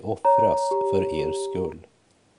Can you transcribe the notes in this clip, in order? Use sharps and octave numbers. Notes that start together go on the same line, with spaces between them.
C#5 A#5
G4
G4